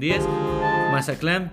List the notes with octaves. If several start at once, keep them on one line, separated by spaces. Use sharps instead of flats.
D3 D#3 F3 G#3 G4
A5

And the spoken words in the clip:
10. Mazatlán